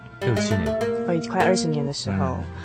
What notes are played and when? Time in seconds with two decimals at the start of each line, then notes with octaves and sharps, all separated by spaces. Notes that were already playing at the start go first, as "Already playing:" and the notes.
0.22 G3
0.37 G#3
0.51 A3
0.66 A3
0.81 A#3
1.40 A#3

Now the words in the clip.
六七年。哦，快二十年的时候，